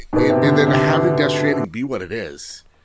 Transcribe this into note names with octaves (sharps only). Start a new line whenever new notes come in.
G#2
B2
C3
D3
C3
C3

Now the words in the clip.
and, and then having Death Stranding be what it is